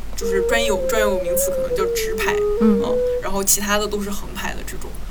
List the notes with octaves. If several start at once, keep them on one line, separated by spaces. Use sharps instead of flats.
A#4
C#5
C5
C5
C#5
C5
C#5
C5
B4
A4
A#4
A4
G4
G#4
A#4
B4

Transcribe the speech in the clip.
就是专有专有名词可能叫直排，嗯。嗯，然后其他的都是横排的这种，